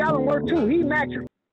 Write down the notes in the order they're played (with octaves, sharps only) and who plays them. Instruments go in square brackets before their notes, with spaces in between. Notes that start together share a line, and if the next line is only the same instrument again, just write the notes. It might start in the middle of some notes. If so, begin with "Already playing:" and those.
Already playing: [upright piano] D2
D3
E2
B2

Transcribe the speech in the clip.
Allen work too. He matched